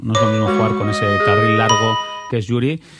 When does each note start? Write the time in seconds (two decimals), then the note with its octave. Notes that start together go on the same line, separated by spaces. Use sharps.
0.15 B4 C#5 D6
0.46 G#3 F#4 C#6
0.84 D#5
1.20 G#4
1.69 B5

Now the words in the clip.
No es lo mismo jugar con ese carril largo que es Yuri